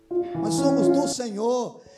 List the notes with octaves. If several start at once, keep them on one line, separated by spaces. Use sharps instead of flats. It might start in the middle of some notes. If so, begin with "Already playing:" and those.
F4
E3
C#4
F4